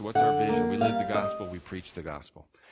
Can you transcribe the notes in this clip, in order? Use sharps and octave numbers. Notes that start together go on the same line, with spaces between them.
D3 F#5
A#3
G3 F5
D#5